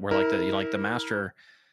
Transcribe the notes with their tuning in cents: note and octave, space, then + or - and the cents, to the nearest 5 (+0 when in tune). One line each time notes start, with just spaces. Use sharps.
E4 -35 A#4 +0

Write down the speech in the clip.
Where like the you know, like the master,